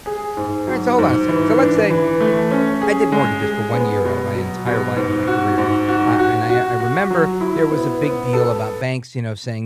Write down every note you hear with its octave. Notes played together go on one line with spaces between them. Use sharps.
G#4
G#2
F#3
G#2
E3
D4
E3
A3
C#4
G#4
G#3
G#4
B3
B2
F#3
B2
G#2
F#4
G#2
F#4
F#4
F#4
F#4
F#3
E4
B3
B3
A4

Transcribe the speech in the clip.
All right, so hold on a second. So let's say I did mortgages for one year out of my entire life, my career. Uh, and I, I, remember there was a big deal about banks, you know, saying,